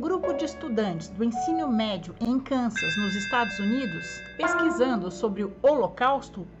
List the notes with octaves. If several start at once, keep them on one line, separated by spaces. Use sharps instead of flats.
C#5
F#5
G6 G#6 C7 E7
E4 F4